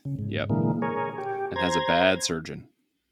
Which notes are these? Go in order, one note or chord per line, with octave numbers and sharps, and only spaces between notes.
C#3
G#2
A#2 D3 E3 G#3 A#3
G#4 A#4 C#5
G4
C5 A#5 G#6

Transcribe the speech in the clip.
yep. And has a bad surgeon.